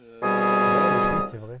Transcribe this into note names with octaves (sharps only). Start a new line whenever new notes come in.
C2 B2 G3 G#4 G#5 D#6